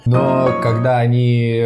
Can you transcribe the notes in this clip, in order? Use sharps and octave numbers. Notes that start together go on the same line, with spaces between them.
F#2 F3 A#3 D#4 D#5 D#6
C#5 C#6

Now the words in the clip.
Но когда они